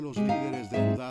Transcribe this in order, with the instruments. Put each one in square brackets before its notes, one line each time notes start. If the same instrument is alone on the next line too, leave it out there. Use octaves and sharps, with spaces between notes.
[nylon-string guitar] G#3 G4
D#4 G4 F5
F#5
G#2 F#3 C4 G#4 E5